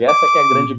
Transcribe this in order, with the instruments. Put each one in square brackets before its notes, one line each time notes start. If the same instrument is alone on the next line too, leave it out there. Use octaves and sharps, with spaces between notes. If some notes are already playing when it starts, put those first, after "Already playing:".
[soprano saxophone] D6